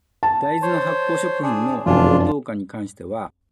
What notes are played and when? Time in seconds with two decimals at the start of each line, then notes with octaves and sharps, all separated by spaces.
0.23 A5
0.62 C5 C#5
1.43 D4 G#4
1.86 F1 F#2 D4 F4 G#5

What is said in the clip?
大豆の発酵食品の高糖化に関しては、